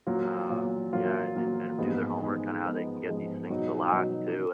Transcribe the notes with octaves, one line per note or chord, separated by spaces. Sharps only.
A#2 F#3 A#3 F4
A#2 F#3 A#3 F4
A#2 F#3 A#3 F4
A#2 F#3 A#3 F4
G#2 F3 G#3 B3 D#4
G#2 F3 G#3 B3 D#4
G#2 F3 G#3 B3 D#4
G#2 F3 G#3 B3 D#4
B2 F#3 B3 D#4
B2 F#3 B3 D#4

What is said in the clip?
um, yeah, and and do their homework on how they can get these things to last too.